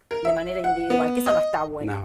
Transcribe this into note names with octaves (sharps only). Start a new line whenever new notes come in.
A#4
E5
F#5
B3
D#5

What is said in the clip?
de manera individual, que eso no está bueno No.